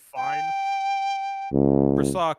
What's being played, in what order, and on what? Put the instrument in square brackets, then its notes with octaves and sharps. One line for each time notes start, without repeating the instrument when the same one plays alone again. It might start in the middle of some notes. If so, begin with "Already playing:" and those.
[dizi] G5
[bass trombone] C#2